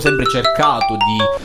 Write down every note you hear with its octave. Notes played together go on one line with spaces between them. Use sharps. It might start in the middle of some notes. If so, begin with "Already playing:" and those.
G4 F#6
E6
E5 E6
D6
G5
A#5
C#5 C#6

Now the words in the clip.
sempre cercato di